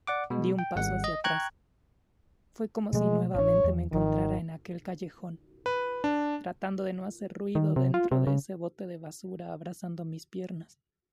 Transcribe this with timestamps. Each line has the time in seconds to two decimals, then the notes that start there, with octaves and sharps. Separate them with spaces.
0.07 D5 F#5 D6
0.30 B2 G#3
0.59 G5
0.76 G#1 G3 F#5
1.04 D#5
1.24 G5 A#5 C#6 F#6 G#6
2.93 B2 F3 G#3 A3
3.34 A1 D4 C#5
3.64 E2
3.92 G#1 D#3 F3
5.66 B4
6.04 D4
7.55 D#3
7.76 C3
7.94 F4
8.12 C3
8.27 C#3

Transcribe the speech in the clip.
di un paso hacia atrás. Fue como si nuevamente me encontrara en aquel callejón, tratando de no hacer ruido dentro de ese bote de basura abrazando mis piernas,